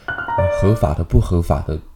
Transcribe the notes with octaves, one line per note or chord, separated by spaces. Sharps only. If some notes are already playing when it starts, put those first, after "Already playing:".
F#6
F6
A#5
D5